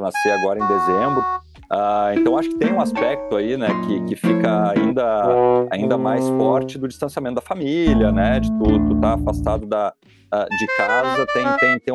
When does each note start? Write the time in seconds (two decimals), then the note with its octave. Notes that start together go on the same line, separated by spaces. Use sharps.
0.15 G#5
0.60 F#4
2.16 E4
2.64 A3 A#3 C5
2.95 D#4 C#5 G5 A5
3.67 F#2 A#2 D#4 B5 C6
4.24 F3 A3 E4 C5 C#5
4.76 D#3 A3 A#3 C4 C#4 E4
5.23 B2
5.79 C3
7.87 A1 A3
8.65 A1 D2 D4
10.51 A5
10.68 C5
10.88 B4
11.02 C4
11.15 D5
11.28 D5
11.44 C#4
11.58 E5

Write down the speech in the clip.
nascer agora em dezembro. Uh, então acho que tem um aspecto aí, né, que, que fica ainda ainda mais forte do distanciamento da família, né? De tu, tu tá afastado da, de casa, tem, tem, tem